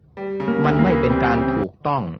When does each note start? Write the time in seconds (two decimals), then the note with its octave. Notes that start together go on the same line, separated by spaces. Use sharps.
0.17 G3
0.40 C#3
0.48 A#3
0.64 D2
0.79 A#3
0.87 E3
1.10 G3 C4
1.34 C#3
1.42 C4